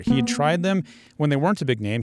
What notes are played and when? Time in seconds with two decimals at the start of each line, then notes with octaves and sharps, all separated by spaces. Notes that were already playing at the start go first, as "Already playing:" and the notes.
0.07 A#3 B3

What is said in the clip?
He had tried them when they weren't a big name.